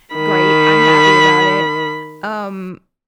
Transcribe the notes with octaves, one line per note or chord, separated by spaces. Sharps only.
D#3 B5